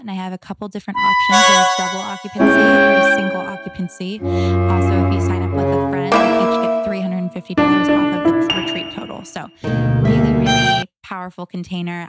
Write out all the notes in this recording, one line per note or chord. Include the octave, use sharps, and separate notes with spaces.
B5
C#5 F#5
G#3 C#4 E4 C#5 G5
F#2 C#4 F4
C#3
A#3 E4 E5
D4
D4
E4
F7
D2 B2 D#3 A#3
D#2 A#3 E5
G5